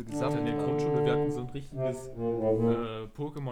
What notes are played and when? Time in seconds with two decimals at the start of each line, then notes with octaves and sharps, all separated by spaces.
0.08 D3
1.73 C3
2.14 A#2
2.34 A2
2.54 A#2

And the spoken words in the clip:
Also gesammelt in der haben. Grundschule, wir hatten so ein richtiges äh,